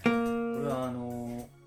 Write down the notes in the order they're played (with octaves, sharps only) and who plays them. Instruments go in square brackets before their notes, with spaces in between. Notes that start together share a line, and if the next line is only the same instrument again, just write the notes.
[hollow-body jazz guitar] A#3